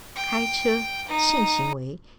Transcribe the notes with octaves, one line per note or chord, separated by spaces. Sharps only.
G5
D#4